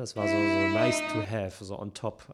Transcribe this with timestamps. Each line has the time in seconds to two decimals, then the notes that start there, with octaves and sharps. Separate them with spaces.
0.18 E4
0.79 D#4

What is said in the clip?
Es war so, so nice to have, so on top.